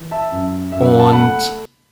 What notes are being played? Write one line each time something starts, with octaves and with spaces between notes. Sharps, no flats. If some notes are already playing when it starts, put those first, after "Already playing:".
Already playing: E3
E5 A5
F#2
F#2 E5
F#5
A5
A3 F#5 B5